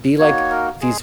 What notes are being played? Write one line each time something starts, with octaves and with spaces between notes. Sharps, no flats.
A#3 D#4 F#4 C#5
A#4
G#3 G#4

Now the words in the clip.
be like these